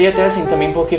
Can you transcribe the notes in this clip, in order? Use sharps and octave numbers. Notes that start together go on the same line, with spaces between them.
A4
G4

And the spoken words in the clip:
e até assim, também porque